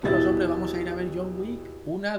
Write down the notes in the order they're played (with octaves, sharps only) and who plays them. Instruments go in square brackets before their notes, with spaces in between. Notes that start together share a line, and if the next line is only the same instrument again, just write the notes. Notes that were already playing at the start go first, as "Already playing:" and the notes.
[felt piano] D#1 B2 E4 A6